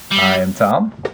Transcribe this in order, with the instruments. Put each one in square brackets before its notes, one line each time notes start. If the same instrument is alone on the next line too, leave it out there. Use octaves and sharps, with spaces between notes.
[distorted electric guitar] G3